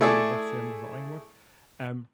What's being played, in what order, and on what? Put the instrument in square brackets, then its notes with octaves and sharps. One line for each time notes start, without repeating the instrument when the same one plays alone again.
[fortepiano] A3 E4 G#4 A4 D5